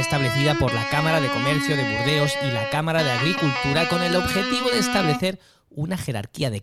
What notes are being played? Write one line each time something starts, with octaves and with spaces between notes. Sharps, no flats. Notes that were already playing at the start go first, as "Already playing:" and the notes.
Already playing: E4
C#4
B3
C#4
C#4
B3
B3